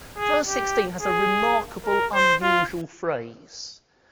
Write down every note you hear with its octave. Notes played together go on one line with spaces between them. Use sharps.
G#4
G4
G#4
A#4
C5
F4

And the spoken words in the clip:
Verse 16 has a remarkable, unusual phrase